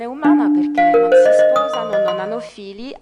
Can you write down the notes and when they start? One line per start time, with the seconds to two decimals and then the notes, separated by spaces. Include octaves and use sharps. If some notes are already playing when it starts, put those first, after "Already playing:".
0.25 D4
0.78 F5
0.94 A#4
1.12 C5
1.26 D#5
1.39 D#5
1.56 D#6
1.73 C6
1.93 D#5
2.08 C6